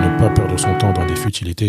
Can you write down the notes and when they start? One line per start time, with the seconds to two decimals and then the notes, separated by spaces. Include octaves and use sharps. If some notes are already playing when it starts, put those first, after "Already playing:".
Already playing: B2 D3 E3 F#4
0.26 F#4
0.63 F#4
1.01 F#4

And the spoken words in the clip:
ne pas perdre son temps dans des futilités,